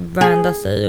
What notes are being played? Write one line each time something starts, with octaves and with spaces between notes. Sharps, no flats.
G#4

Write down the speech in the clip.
branda sig